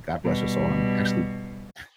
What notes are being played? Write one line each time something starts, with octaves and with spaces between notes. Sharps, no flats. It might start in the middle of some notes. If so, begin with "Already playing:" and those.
B2 G3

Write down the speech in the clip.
God bless her soul. I'm actually